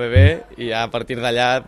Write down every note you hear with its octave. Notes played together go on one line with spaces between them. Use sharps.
F#2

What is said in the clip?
bebè, i ja a partir d'allà